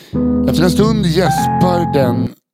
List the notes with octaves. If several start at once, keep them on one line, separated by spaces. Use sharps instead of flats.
D#2 D#3 G#3 B3
C#2 C#3 E3
G5
F2 C3 F3 A3 C4 G#5
A2 F3 A3 C4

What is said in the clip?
Efter en stund gäspar den